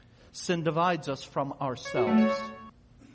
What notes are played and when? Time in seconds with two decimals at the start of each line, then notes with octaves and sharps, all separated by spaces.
1.85 C#5
1.96 F#4
2.07 A3
2.18 C#5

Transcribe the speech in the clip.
sin divides us from ourselves.